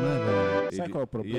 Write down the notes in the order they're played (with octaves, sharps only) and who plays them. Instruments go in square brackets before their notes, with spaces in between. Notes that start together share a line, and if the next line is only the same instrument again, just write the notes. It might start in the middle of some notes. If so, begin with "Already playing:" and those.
Already playing: [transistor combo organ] E3 [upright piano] B4
[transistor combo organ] B3 D4 G4